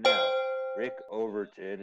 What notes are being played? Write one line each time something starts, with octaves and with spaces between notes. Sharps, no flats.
C5 G5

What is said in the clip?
now. Rick Overton